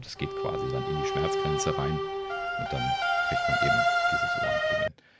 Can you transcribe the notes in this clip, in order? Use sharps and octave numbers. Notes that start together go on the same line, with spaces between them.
G4
F5
G5
F5
D#5